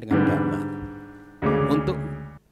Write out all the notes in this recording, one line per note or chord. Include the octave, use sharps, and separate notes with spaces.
G#2 D3 G3 B3
D2 C#3 G#3 D6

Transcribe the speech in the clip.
dengan dhamma. Untuk